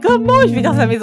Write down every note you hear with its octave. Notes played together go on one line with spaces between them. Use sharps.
A#3
A#2
A#3
G3
A#2